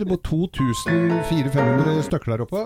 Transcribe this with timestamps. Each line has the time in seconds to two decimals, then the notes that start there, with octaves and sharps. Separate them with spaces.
0.58 C6
0.86 A2 F4 B4 C#5 A6 B6
1.09 A4 B4 E5 A#5
1.58 C#2 G2 C3 A#3 G#4 A#4 C#5 F5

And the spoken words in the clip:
Det bor 2400-500 stykker der oppe.